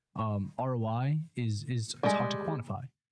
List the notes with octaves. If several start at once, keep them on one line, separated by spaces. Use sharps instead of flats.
G3 G#3